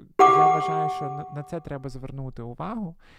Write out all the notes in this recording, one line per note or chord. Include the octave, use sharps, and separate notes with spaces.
G4 F#5 D6